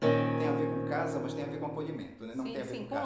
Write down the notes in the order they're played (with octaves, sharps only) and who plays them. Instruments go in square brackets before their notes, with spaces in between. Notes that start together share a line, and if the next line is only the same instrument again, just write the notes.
[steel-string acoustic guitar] A#2 D#3 C4 C#4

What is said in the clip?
tem a ver com casa, mas tem a ver com acolhimento, né? Não sim, tem a ver sim, com com casa.